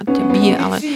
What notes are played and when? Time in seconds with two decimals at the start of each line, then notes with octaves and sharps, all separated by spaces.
0.07 B3 C#4
0.30 B3
0.41 G#3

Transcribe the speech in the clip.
ťa bije, ale,